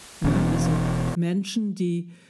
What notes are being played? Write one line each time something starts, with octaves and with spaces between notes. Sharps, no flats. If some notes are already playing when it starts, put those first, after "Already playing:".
E1 E2 C#4